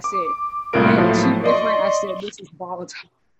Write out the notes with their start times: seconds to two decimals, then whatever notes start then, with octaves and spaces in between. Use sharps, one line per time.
0.04 D6
0.73 C2 A2 A#3 F4 A#4 D7
0.96 A2 F3 F#3 A3 A#3
1.44 D5 D#5 C6 C#6